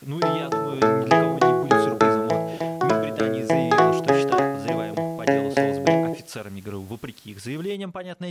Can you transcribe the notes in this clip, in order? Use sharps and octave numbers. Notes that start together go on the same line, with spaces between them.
E3 A4
A2 A4
A2 A4
E3 G#4
E3 F#4
A2 G#4
A2 A4
E3
E3
F#4
A2 E4
A2
E3
G#4
E3 F#4
C#3 G#4
F#4
C#3 G#4
E3
E3
C#3
C#3
E3